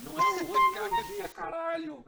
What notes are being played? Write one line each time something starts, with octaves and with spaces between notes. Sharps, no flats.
C6
C6
A#5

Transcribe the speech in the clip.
Não é o, hoje não é o dia, caralho.